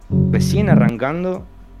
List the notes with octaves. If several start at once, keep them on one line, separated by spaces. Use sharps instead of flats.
G1 F2 C#3 F#3
C#3 E3 G#3